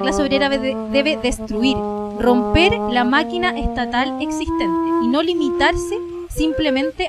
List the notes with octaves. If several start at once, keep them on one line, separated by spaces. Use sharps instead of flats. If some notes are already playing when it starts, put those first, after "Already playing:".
Already playing: G3
A3
A3
A3
G#3
G#3
A#3
B3
C4
D#4
E4
F4
B4
C5
C5
C5